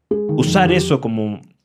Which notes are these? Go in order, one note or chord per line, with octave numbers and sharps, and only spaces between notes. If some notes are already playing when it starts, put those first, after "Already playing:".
G#3 G#4
D#3
F2
F2 G4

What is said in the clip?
usar eso como,